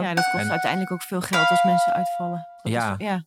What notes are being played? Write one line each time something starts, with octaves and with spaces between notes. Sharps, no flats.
F#5
F5 B5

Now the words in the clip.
Ja, dat kost uiteindelijk ook veel geld als mensen uitvallen. ja, ja.